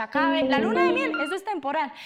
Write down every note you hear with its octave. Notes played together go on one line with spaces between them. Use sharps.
C#4
C4
A3
F4
D#4
F6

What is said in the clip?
acabe, la luna de miel, eso es temporal.